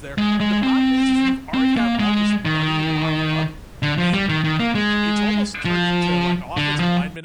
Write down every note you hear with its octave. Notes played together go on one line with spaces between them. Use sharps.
G#3
G#3
C4
C4
A#3
G#3
D#3
D3
F3
G3
D#3
D#3
A#3
G#3
F3
D3
F3